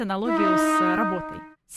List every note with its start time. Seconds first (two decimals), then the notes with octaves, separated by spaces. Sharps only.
0.25 E4
0.36 D#4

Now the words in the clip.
аналогию с работой, с